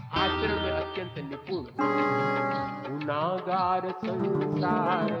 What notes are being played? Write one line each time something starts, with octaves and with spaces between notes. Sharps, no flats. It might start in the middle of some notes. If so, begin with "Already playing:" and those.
E2 D#4 G4
B2 G3 C#4 D4 G#4 C6
A3
G3
D3
D#3
A3
C5
G#3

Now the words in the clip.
आचरण में अत्यंत निपुण। गुनागार संसार